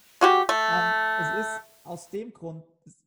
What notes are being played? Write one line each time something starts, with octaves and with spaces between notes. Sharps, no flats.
G#3 F#4 G4
A3